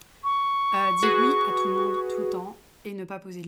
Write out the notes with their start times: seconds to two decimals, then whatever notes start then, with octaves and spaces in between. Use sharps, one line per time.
0.24 C#6
1.03 F#4 G#4 B4